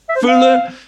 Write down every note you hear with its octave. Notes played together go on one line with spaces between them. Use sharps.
E5
C5
D4
F5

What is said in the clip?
vullen